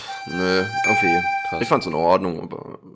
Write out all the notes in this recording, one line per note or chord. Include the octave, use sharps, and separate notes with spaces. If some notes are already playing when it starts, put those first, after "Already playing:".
G5
D7